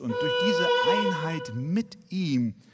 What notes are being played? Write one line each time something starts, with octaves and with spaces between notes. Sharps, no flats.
B4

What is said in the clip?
und durch diese Einheit mit ihm